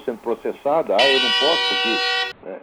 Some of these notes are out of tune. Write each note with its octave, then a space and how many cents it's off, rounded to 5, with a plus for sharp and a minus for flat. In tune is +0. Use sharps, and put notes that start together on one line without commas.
F#4 +45 B4 -35